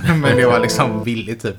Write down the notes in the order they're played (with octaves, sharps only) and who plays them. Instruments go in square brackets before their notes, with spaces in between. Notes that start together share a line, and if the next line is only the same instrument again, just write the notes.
[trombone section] A2 F3 A3 B4